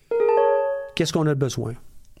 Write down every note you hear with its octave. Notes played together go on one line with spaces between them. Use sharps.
A#4
G#4
A5
C#5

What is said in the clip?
Qu'est-ce qu'on a besoin?